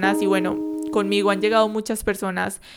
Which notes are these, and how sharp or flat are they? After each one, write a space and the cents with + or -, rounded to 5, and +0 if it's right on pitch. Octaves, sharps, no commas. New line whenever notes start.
D#4 +0 G#4 +0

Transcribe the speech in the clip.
y bueno, conmigo han llegado muchas personas